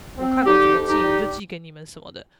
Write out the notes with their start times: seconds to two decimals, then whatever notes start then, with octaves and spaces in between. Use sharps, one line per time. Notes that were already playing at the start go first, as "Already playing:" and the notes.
0.18 C4
0.46 D3 D#4 G4
0.74 F2
0.89 D#4 G4
1.03 G3